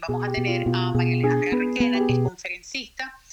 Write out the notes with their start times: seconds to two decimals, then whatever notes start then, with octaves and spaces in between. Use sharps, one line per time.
0.08 B2 G#4
0.27 G4
0.37 B2
0.47 F4
0.66 B2 F4
0.94 B2 G#4
1.23 D4 G#4
1.52 B3 B4
1.80 B3 B4
1.94 G4
2.00 G#4
2.09 B2